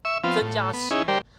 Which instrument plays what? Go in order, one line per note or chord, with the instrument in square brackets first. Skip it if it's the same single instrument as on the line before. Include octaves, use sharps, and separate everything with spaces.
[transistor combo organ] E5 C#6 E6
F3 B3 C4 F4
A2
B3
C#4 D#4 E4 G#4
G3 G4 A#4 C5 D5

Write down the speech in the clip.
增加食欲，